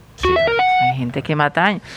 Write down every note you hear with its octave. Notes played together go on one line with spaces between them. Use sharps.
F#4
E5
A#4
F#5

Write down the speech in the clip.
Sí, es verdad. Hay gente que mata años.